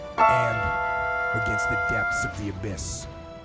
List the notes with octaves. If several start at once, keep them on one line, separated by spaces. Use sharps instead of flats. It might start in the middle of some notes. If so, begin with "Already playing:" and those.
E5 F5 A5 C#6